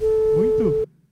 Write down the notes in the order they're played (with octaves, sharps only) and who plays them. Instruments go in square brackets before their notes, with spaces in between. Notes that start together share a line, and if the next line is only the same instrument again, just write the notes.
[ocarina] A4